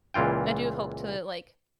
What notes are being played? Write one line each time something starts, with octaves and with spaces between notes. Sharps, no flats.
C#2 A#2 E3 F4 G5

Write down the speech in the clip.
I do hope to like